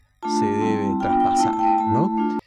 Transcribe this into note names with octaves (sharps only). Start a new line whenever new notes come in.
A3 D4 F4 A5
G3 C4 E4
B3 D4 F4 G5
G5
A3 E4 A5
A5
G5
A3 E4 A5
A3 D4 F4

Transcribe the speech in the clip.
se debe traspasar, ¿no?